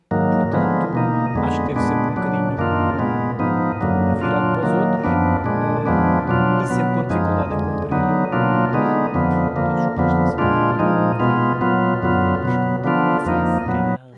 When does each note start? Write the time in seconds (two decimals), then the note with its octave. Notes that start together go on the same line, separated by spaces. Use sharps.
0.11 G#2 D#3 F#3 A#3
0.52 D3 F3 G#3 B3
0.93 B2 A#3 D#4
1.34 F2 D3 G#3 B3
1.75 A#2 G#3 B3 D4
2.16 A#2 F#3 D4
2.57 F#2 D#3 A#3 D4 F4
2.99 A#2 G#3 B3
3.39 G#2 F3 B3 D#4
3.81 F#2 D3 F#3 A#3
4.21 A#2 F#3 D4 F4
4.63 D#3 F#3 A#3
5.04 F#2 F3 B3 D4
5.44 A#2 G#3 D4
5.86 F2 F3 G#3 B3 D4
6.27 B2 F#3 D4 F4
6.68 B2 F#3 B3
7.09 F#2 F3 G#3 D#4
7.51 F2 D3 G#3
7.91 D3 F#3 B3 D#4
8.32 B2 F#3 A#3 D4 F4
8.73 D3 G#3 B3 D#4
9.14 F2 D3 F3 B3
9.56 D3 F3 A#3
9.97 F2 D3 F3 B3
10.38 A#2 G#3 D4 F4
10.79 A#2 F3 G#3 D#4
11.19 B2 G#3 B3 F4
11.61 A#2 F#3 B3 F4
12.02 F#2 D3 F#3 B3 F4
12.43 B2 F#3 B3
12.84 D3 F3 B3 D4 F4
13.26 F2 F3 A#3 D#4
13.66 A#2 F#3 B3